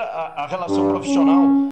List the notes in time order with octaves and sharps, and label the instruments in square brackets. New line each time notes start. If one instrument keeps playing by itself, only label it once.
[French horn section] G2
C#4